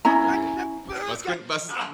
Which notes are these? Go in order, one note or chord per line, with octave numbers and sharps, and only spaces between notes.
C#4 E4 A#5